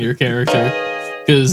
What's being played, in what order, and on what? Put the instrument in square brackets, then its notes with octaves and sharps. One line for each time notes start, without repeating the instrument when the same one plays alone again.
[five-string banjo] D#3 [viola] G#4 D#5 [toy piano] B4 F5 [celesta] C#5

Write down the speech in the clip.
your character. Because